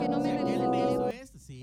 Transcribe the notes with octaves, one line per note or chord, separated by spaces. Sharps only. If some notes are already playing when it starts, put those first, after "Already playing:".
Already playing: C#2 C#3 F3 A#3 B3 D4 E4
C2 B2 G#3 B3 C#4 F4
B3
B3